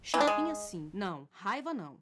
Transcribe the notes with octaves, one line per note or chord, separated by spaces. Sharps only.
E3
D4
G#3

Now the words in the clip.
Chapinha sim. Não, raiva não.